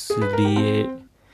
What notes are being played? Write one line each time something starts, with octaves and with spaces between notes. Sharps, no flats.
G#4
B4
A#4
G4
C4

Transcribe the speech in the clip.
di eh,